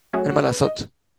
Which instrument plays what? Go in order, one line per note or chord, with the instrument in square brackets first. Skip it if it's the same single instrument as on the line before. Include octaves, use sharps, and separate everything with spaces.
[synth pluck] F#3 A3 C#4 G#4 [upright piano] F#4
[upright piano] F#4
B4
D#5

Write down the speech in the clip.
אין מה לעשות.